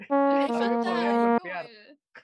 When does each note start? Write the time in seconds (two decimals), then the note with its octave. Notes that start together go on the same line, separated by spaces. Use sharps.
0.11 C#4
0.48 A#3
0.85 A#3